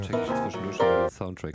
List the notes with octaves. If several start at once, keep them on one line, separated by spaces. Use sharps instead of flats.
E3 B3 D#4 A#4 E5
D#2 C3 B4 G#5
D#3 F#3 A3
C4 F4 G4 A#4 C5 D5